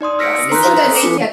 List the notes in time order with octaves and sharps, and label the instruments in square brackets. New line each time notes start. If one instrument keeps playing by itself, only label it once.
[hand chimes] D#4 D5 C6 D#6
E6 F6 A#6 B6 C#7 D7
A#5 C6 D#6 F#6 G6 B6
B6
C4 A4 B4 G#5 D6 C#7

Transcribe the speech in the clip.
Ja, das nur ist weil das so ein.